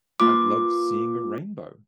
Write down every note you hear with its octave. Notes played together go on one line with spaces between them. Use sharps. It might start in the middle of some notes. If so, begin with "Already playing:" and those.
A#3 F4 B4 D6